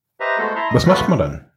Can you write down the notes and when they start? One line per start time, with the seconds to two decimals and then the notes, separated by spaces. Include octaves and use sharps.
0.20 G4 B4 C5 D#5 E5 A#5
0.38 G#3 A3 B3 F#4 A4 C5
0.56 E4 E5 A5 A#5 C6
0.69 D#5
0.86 A3 B3 F4 F#4 B4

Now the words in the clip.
was macht man dann?